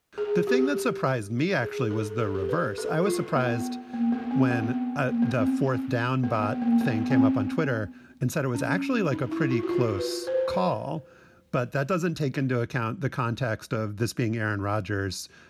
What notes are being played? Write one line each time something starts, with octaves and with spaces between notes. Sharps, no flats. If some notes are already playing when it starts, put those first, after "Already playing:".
G#4
G4
G#4
A4
A4
G4
B4
A4
F4
B3
A#3
B3
C4
B3
A#3
B3
C4
C4
B3
B3
A#3
B3
C4
C#4
D#4
E4
F4
F#4
F4
B4
C5